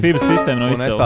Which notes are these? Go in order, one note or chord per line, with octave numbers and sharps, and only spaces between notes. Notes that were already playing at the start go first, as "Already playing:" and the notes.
B4
C#4
A4
D#5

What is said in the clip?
FIBA sistēma nav Un es izcēlta.